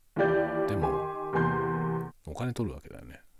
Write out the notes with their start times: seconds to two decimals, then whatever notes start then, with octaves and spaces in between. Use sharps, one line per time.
0.16 D#2 E3 F4 G4 D5 G6
0.81 D#3 G4 G#5 C6
1.33 E2 C3 A#3 G#5 C6 G6